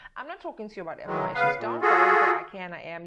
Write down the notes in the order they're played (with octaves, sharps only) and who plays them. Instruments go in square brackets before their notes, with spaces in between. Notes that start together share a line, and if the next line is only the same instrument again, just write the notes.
[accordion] D#3 E3 F#3 G#3
C#3 B3 B4 F5
A#2
F4 F#4 G#4 A4